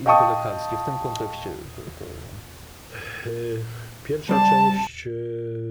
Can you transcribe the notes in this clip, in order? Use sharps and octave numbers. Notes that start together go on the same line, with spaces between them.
D#5 F5 G5 A5 C#6 D#6
G3 C4 D5 A5